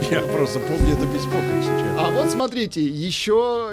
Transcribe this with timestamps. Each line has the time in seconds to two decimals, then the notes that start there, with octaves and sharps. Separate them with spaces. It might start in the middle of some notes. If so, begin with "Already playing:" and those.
Already playing: C#3 G#3 F#4 C5
0.12 C5
0.29 G#3
0.45 G#3
0.62 F#4
0.80 C#3 C4
0.97 C4
1.15 C4
1.31 F#4
1.48 E4
1.65 G#4
1.83 G#4
2.00 G#4
2.18 E4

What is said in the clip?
Я просто помню это письмо, как сейчас. А вот смотрите, еще...